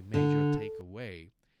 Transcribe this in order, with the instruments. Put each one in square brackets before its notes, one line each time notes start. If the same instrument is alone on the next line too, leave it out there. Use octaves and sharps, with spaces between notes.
[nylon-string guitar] D3